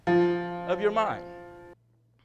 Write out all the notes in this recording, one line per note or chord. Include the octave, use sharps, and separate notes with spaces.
F3